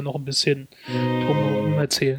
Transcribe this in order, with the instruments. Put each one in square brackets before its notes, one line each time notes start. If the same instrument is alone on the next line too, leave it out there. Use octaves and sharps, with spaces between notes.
[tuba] B2 [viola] D#4 C5
[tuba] G#2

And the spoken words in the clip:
noch ein bisschen drumherum erzählen.